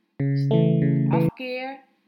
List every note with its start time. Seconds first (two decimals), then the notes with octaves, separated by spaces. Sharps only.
0.20 C#3
0.51 E3 A3
0.82 C#3
1.13 E3